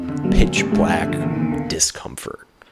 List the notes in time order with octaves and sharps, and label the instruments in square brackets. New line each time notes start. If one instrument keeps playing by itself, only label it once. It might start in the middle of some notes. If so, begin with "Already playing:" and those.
Already playing: [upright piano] F2
D3
[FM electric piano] F#3 [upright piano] A#3
[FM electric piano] G3
F#3
[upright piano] A#2
[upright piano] A1 [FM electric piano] G3
[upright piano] G2 [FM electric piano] G#3
[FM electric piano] G3 [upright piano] A3
[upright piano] D3
[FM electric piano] F3
[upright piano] A#1 [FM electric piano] E3
[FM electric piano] D#3
[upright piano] A#2
[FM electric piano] D#3
[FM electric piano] D3 [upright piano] A#3